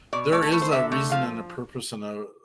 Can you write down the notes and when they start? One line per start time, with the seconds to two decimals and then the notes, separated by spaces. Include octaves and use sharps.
0.13 B2 D5
0.32 A3 D5
0.43 A4
0.52 A3 B4
0.62 C5
0.73 D3 E5
0.92 A3
1.12 F3 F5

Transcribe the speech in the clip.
there is a reason and a purpose and a,